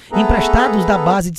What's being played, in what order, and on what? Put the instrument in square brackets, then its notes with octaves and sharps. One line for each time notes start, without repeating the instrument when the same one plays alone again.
[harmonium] A3 B3 G#4 A4 B4 A#5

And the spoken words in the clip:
emprestados da base de